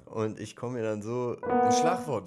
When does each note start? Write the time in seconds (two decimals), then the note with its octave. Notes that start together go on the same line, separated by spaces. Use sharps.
1.43 B4
1.46 A#3
1.50 B3